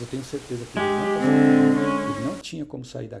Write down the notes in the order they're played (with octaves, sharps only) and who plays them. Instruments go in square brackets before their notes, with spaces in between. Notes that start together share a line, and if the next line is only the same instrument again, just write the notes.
[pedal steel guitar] G#3 [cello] G4
[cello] D3 C4
C#4